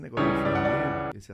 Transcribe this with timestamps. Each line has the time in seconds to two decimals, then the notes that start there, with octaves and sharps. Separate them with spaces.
0.17 C#2 C#3 E3 G3 C#5
0.45 D5
0.55 F#5
0.65 D5